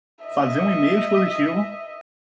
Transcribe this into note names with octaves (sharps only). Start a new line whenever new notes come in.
D#5 E5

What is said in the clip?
fazer um e-mail expositivo.